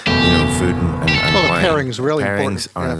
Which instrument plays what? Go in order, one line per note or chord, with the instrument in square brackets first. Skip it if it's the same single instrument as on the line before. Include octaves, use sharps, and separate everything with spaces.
[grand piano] F#1 E2 B2 A3 [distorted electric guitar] G4
[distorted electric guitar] G4
A4